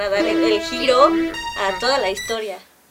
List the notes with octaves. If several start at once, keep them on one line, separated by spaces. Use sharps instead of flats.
E4
A#5
B6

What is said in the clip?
a dar el, giro a toda la historia.